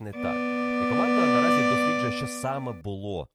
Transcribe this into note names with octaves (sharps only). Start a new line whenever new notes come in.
B3 D5